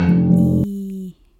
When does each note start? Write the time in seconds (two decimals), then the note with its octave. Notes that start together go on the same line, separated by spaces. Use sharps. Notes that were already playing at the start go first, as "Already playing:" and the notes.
Already playing: F2
0.08 F1
0.30 F1